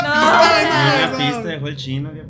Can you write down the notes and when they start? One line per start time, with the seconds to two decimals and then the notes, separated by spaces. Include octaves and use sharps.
0.22 C#5
0.28 E5
0.33 F5
0.39 E4
0.44 G#4